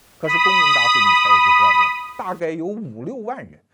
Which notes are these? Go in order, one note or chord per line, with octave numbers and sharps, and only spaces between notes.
B5 D#6